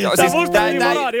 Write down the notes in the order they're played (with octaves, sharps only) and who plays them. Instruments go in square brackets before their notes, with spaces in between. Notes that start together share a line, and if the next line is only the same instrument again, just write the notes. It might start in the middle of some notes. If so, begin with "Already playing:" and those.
[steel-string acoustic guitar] F3 F4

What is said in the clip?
Tämä siis, tää- mustavesivaraani